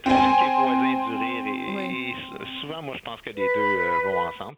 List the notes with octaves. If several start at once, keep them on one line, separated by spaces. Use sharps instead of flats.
C4 G#5
B4